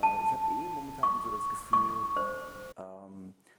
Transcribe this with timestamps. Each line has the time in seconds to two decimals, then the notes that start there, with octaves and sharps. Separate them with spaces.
0.03 A5
1.03 C#6
1.73 C#6
2.17 C5